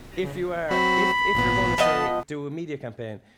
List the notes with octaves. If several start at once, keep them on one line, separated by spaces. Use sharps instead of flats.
F#3 C4 F#4 B5
G#1 A#2 B3
F3 B3 D#5 A5